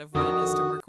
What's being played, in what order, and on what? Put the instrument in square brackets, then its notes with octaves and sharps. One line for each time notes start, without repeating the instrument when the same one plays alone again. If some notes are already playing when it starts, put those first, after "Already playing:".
[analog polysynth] F2 D3 D#3 [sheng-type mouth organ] F#4 [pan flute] D#6